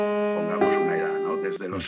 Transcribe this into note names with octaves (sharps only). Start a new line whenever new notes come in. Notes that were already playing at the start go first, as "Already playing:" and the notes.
Already playing: G#3
G4